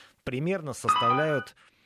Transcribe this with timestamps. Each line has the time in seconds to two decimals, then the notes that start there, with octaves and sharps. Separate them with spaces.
0.89 D#6
0.96 B5
1.03 D#6
1.10 G5
1.17 F#6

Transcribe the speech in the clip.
примерно составляют